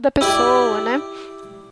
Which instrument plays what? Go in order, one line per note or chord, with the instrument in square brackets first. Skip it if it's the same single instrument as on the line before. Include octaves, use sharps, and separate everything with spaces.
[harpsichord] E4 G4 D5